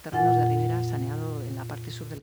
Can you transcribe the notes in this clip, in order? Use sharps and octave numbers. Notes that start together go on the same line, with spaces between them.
F2 A#2 F4 F#5 G#5 A6